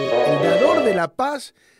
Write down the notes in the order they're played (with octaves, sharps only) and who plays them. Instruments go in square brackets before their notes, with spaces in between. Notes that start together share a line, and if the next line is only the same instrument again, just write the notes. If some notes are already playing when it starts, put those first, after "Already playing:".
Already playing: [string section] C#5 D#5
[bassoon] A#2
B2
[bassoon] G2 [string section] D5 E5
[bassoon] G#2